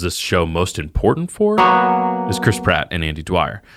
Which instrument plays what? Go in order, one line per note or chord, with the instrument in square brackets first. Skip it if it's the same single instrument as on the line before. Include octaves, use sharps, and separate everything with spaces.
[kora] F#3 A#3 B3 F#4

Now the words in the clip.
this show most important for, is Chris Pratt and Andy Dwyer.